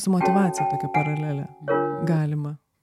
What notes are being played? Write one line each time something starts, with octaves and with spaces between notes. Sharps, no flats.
C#4 F#4 A4 C#5 G5 A5
G5 A5
F#5 G#5
D4 F4 A#4 C#5